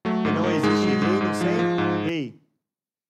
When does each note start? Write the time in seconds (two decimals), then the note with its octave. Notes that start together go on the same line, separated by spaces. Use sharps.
0.05 F#3 A3
0.25 G#2
0.44 D#3
0.63 G#2 G#3
0.82 F#3
1.02 G#2
1.21 G#2
1.41 F3
1.59 F3
1.78 G#2